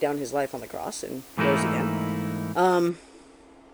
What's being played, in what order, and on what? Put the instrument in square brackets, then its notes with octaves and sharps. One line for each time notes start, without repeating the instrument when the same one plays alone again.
[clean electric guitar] G#2 E3 A3 A#3 D#4 E4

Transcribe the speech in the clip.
down his life on the cross and rose again. Um,